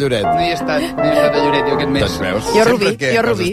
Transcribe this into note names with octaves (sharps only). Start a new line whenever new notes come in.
E2 F5
C4
D3 E5
D5
A3 A#4
A4
E2
C4
C3 A#4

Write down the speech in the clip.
Lloret. No hi he estat, no hi he estat a Lloret jo aquest mes. Doncs veus, Jo sempre Rubí, que jo coses Rubí.